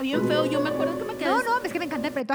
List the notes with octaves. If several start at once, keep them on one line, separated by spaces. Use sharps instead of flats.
B2 G#3 B4
C5
C#5
D5
C#5
D5